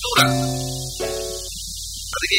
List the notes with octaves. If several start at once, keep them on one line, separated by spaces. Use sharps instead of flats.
C3 C4 F#4 D5 F5
F#4 A4 C#5 E5